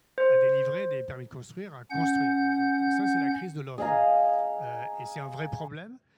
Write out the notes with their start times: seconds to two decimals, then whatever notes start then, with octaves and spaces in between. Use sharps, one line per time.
0.18 C5
1.90 C#4 F#5 G6
3.78 G#4 D#5 F5 A#5